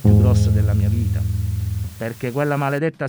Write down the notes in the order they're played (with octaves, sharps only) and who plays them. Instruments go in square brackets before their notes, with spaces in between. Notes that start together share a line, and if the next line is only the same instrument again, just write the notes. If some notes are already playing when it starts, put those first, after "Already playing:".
[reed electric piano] E2 G#2